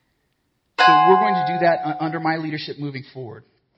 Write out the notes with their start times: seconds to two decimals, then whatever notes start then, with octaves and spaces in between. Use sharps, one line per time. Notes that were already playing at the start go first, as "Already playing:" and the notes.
0.79 C5 F#5 G#5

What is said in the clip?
So we're going to do that under my leadership moving forward